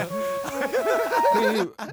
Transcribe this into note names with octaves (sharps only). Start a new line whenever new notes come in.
C#5
C#4
E5
A#5